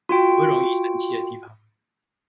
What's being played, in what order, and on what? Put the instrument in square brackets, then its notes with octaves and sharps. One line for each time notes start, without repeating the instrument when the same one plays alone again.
[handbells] F4 F#4 G5